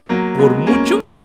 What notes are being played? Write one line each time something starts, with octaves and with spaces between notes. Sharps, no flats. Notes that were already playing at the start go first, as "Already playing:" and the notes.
F#3 A#3
G#3 B3
A#3 C#4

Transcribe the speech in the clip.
por mucho,